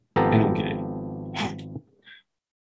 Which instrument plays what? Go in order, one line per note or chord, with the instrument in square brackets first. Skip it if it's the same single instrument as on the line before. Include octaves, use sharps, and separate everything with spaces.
[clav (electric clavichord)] G#1 F3 B3 G4 A4 A#5